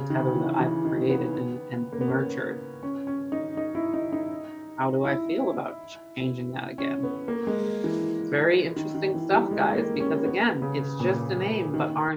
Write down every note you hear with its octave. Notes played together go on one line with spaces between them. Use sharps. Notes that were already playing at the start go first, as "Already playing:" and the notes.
Already playing: C#3
D#3
E3
E3
D#3
B3
A#3
B3
C#4
C#4
C#4
D#4
D#4
E4
D#4
D#4
E4
C#4
B3
A#3
G#3
E3
D#3
D#3
E3
G3
G#3
A#3
C#4
B3
C#3
A#2
D#3